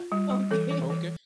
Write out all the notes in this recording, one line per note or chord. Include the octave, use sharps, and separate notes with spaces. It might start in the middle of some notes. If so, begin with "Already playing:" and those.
Already playing: F4
G3
G3
E3 A4
E3
E3